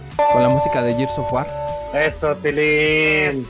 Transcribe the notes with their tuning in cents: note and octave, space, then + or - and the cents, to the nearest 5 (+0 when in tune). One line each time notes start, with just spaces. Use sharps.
D5 +0 A5 +10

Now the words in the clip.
con la música de Gears of War. Esto, Tilín.